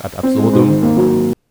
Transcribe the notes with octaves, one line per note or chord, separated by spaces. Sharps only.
C4
G#3
G#2
D#3
A#3
F#3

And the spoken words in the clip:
ad absurdum